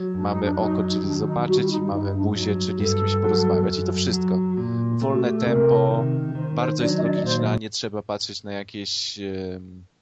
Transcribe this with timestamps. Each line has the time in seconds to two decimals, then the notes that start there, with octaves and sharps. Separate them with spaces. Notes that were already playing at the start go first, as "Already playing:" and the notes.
Already playing: F#3
0.14 F#2 D4
0.28 D#4
0.42 D4
0.58 F#3 D#4
1.03 D#3 D4
1.25 D#4
1.47 G3 F#4
1.64 F#4
1.69 D#4
1.91 G2 D#4
2.13 D4
2.36 F#3 D#4
2.77 G4
2.80 G2 A4
3.24 F#3
3.69 F#2
4.13 F#3
4.57 A#2
5.02 A3
5.12 F#4
5.23 G4
5.35 A4
5.46 C3 A#4
5.90 D#3
6.35 D#3 C5
6.57 C5
6.79 F#3 D4 D5
6.96 D#5
7.01 D4 D5
7.16 D5
7.23 A#2 C5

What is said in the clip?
mamy oko, czyli zobaczyć i mamy buzię, czyli z kimś porozmawiać i to wszystko. Wolne tempo, bardzo jest logiczna, nie trzeba patrzeć na jakieś, em,